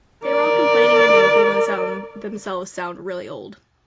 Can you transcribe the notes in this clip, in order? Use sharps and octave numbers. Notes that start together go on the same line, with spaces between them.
A#4 D5